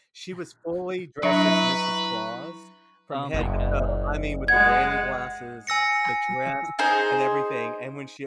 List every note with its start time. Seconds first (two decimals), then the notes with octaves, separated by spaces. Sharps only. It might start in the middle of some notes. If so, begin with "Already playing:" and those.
1.23 F#3 D4 E4 B4 E5 A#5 C#6
3.34 F#1
4.48 G#3 F#5 G#6
5.67 G#5 E6 A#6 C#7
6.79 D#4 G#4 C5